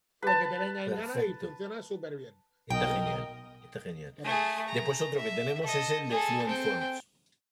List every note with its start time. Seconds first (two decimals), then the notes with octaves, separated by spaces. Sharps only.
0.22 B4 A5
2.70 B1 A#4 D#5 G5
4.24 A3 G#4
4.68 A#5
5.16 E5
5.64 A4 D#5
6.10 G#4 A4
6.47 C4 G5